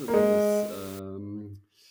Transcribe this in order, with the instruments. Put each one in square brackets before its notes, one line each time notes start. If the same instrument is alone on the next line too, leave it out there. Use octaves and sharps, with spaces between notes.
[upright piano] A#3
G#3